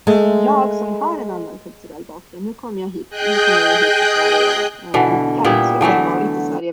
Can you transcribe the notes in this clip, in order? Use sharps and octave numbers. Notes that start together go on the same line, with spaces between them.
G#3 A3
G#4 D#5 G5 F#6 G6
B2 D3 E3
A#2 G3 B3 E4
D3 E3 F#3 A3